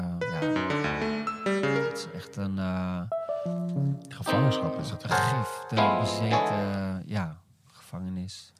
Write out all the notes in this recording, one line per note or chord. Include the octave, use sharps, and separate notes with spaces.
B4
D#4
F#2
D3
D2
A3
E6
G3
C#3
A#4
E5
D5
F3
C#3
D#3 C4 D#4 G4
G#4 A#4 C5 C#5 F#5 A5
F3 G#3 A3 B3 E4 F4
D3 E3 G#3 G#4 A4 C#5